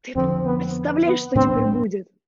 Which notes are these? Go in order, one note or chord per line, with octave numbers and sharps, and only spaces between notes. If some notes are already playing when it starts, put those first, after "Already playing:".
F2 D3 F3 C4
B3
B3
A2 F#3 B3 C4 D4